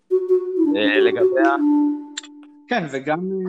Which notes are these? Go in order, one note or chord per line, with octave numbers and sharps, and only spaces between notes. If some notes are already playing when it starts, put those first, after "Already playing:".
F#4
F#4
E4
D4
D4
G4
F#4
F#4
E4
D4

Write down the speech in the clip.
לגבי כן, וגם